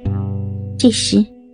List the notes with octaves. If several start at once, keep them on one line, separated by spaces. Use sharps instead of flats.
G2 B2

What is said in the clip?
这时